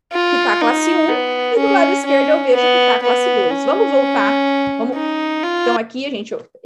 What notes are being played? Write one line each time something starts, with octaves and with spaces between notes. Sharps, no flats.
F4
D#4
B3
C#4
C#4
B3
B3
C#4
D#4
F4